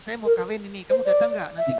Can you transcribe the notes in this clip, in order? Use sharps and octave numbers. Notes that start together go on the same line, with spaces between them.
A#4
C5
D5
E5